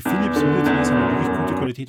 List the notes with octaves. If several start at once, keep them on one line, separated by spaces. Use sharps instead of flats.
E2
D3
E2
F#2
F#2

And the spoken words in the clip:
Philips Video-CDs haben wirklich gute Qualität